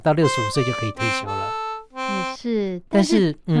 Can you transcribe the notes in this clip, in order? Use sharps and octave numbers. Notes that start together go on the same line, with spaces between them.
C5
D5
C4
A4
C4